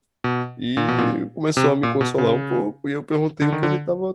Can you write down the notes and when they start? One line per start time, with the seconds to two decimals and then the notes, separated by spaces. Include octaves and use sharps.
0.24 B2
0.77 A#2
0.88 B2
0.98 A#2
1.57 C3
1.83 A#2
2.01 B2
2.18 C#3
3.42 D3
3.52 D#3
3.63 D3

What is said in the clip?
e começou a me consolar um pouco. E eu perguntei o que ele tava